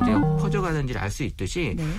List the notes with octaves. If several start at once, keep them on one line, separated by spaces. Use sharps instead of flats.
B3
A3
D4
D#3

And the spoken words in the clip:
이제 퍼져가는지를 알 수 있듯이 네.